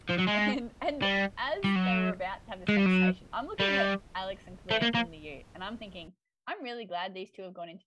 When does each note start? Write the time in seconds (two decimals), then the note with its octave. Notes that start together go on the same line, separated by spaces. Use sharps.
0.10 F3
0.19 F#3
0.28 G#3
1.02 G3
1.64 G3
1.76 F#3
2.68 G#3
2.77 G3
2.86 F#3
3.60 G3
4.71 A3
4.82 A#3
4.95 A#3